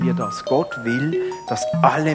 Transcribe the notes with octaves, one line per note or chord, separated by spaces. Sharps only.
F3
D#6
D5
F6
F#6
F#4
A#5
F#5
D#5
E3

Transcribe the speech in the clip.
wir das. Gott will, dass alle